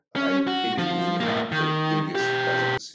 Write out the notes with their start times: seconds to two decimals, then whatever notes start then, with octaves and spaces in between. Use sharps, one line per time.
0.16 C#4
0.47 F#4
0.78 F3
1.20 A2 A#3
1.52 D#3
2.15 B2 G4